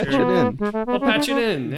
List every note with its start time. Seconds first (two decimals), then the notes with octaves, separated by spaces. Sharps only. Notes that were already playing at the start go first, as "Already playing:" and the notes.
0.11 C#4
0.18 B3
0.59 G#3
0.73 A3
0.86 B3
1.00 C#4
1.14 D4
1.28 C#4